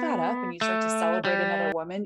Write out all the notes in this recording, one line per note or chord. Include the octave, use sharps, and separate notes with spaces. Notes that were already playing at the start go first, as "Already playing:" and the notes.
Already playing: B3
A3
G3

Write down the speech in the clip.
that up and you start to celebrate another woman,